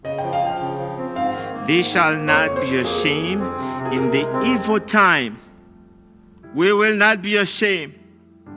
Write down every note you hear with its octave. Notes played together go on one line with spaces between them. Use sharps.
C#3 D#5
F3 G5
F5
F3 G5
C#3
F3
C4
G#2 F5
D#3
A#3
G#2
D#3
A#3
F2 C#5
F2
C5
F2
A#3 G#4
F2
F2
C4
C3
C3
G#4
C3 A#4
G#3
C4